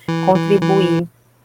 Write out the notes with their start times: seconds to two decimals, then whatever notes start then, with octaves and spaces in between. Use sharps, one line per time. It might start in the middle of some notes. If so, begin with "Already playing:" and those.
0.08 E3
0.35 E3
0.62 E3